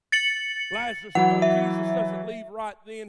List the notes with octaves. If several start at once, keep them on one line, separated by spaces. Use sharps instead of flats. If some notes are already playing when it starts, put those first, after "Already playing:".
A6 C#7 F#7
E3 F#3 E4 F#5
E5